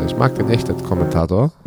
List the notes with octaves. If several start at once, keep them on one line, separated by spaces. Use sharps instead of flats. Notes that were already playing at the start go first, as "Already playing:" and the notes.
Already playing: C3 F3 C4 D#4
F2 C3 F#3
D#3 F#3 C4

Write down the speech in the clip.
Ich mag den echt als Kommentator.